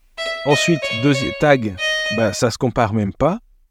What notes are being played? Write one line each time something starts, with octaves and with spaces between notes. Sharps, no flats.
E5
D#5
C#5
C#5
D#5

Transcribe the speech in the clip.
Ensuite, deuxième tag, bah, ça se compare même pas.